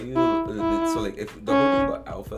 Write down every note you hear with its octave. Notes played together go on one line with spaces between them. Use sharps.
E4
E4
C#4